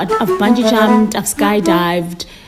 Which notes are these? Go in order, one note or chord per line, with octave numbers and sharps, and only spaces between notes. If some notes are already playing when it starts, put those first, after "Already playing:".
A4
F#4
B3
A3
A3
B3
D4
E4